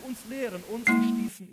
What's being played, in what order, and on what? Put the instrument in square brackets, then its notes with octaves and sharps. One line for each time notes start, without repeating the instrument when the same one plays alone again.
[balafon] G#3 A#3 E4 [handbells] C7